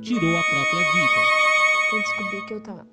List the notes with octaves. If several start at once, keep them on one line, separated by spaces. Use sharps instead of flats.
D#5 C#6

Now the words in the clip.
tirou a própria vida. Eu descobri que eu, tava,